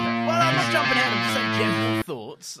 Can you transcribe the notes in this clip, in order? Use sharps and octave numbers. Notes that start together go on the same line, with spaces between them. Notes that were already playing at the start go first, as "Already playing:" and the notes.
Already playing: A#2
C3
A#2
C3
A#2
A2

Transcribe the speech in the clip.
Okay. Well, I'm not jumping ahead. I'm just saying general thoughts.